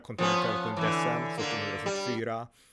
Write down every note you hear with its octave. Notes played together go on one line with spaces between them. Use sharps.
F3 B3 C#4
D3 E3
D3 A#3
G3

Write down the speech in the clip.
kontinentalkongressen 1774